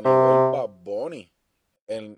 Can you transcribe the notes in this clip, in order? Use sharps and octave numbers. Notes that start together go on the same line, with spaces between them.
C3